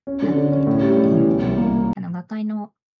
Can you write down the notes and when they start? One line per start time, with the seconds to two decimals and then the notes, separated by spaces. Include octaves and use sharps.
0.07 C#4
0.22 D3
0.37 D3
0.52 C#4
0.67 A2
0.82 G3
0.97 A2
1.12 E3
1.27 B2
1.41 C2
1.57 A#3